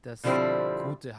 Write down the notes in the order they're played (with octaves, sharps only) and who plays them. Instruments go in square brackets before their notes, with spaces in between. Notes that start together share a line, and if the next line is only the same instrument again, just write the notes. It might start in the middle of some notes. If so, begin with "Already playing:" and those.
[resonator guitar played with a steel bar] B2 D3 F3 G3 C4 E4